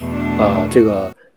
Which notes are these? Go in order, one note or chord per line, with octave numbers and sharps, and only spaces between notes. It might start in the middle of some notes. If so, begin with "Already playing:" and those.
Already playing: E2 B2 A3
D4
F#4